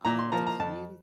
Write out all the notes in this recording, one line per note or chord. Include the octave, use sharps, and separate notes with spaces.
A#2 A#5
C6
F3 A#3 A#5
A#5
F2 A5